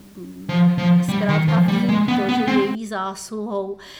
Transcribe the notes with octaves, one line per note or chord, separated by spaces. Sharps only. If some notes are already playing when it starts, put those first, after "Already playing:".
F3
F3
G3
D#3
F3
G3
G#3
B3
B3
C4